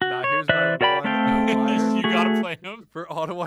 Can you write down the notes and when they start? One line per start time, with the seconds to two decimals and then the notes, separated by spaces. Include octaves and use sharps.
0.02 F#4
0.24 C#5
0.49 E3 C5 D5 E5 F#6
0.81 F#4 A#4 D5 G5 B5
1.04 A3 C4 A4 F5 G5
2.04 A3 F#4 G#4